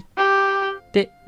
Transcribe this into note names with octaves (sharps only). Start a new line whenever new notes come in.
G4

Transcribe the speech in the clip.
って